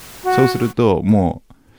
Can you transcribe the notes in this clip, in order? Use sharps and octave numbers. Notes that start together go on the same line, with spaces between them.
F#4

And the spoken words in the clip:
そうすると、もう、